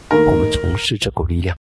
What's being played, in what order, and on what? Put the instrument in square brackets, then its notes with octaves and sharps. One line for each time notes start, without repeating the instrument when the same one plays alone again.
[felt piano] D#2 D#3 A3 D#4 [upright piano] A#4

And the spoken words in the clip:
我们从事这股力量，